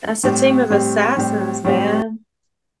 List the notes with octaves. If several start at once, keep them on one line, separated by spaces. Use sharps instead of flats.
A2 G3 C4 G4
A2 G3 C4 G4
A2 G3 C4 G4
A2 G3 C4 G4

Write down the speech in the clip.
That's a team of assassins, man.